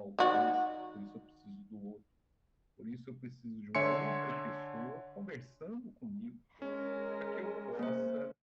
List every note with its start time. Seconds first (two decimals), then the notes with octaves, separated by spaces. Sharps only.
0.19 D#3 F#4 D5
3.75 D3 C#5 E5 G#5 C6 C#7
6.62 G#3 C#4 A#4
7.79 A#3 C5